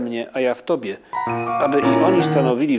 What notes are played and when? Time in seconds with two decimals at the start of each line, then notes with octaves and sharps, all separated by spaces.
1.13 F#5 A#5 B5
1.27 A#2 D#7
1.47 F5 C#6 D6
1.82 A#2 C#4 E4 C#5 A#5
2.18 D#3 F#5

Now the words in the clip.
mnie, a ja w Tobie, aby i oni stanowili